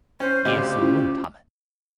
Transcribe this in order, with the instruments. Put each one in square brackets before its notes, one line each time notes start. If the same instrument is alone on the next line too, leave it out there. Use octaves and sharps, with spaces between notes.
[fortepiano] C#4 [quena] C5
[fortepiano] D2 C#3 C4 [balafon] A3 D#5 [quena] G4
[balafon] C#4 E4 F4